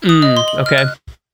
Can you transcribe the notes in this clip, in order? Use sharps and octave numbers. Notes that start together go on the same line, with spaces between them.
D#6
D#5
C6
F#7
F6
F#6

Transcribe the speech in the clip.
Mm, okay.